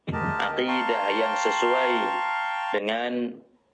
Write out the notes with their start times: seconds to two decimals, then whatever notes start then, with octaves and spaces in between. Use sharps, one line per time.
0.13 D2 G#3 G4 A#4 D#5 A5
0.68 F5 G5 A5 A#5 C6 C#6